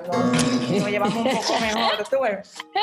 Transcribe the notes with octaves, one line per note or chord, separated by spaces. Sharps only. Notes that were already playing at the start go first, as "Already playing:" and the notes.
B2 A#3